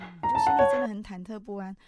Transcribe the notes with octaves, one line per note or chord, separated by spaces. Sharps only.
A#5
A5
F#5
C#5